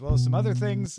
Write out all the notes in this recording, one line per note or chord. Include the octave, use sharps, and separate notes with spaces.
B2